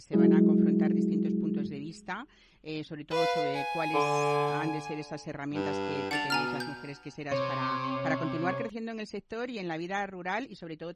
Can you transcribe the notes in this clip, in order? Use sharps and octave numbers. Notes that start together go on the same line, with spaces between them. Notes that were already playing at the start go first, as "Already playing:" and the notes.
F#3 G#3 E4 F#4 G#4
B4 F5
G#5
D3
G2
D4 F#5 A6 F7
B2 G#5 A#5 F6
G6
C3 C#5